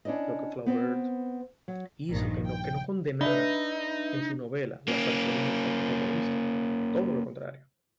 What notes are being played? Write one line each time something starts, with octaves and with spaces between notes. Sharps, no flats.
C#4 D4 E4 D5 D#5
B3 C4 B4 C5
F#3
A#1 G2 D#3 F3
G5
D4 D#4 B4 E5 B5
A#3 C#4